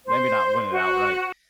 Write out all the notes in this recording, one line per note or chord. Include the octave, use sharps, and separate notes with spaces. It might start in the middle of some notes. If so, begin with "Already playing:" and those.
C5
F#4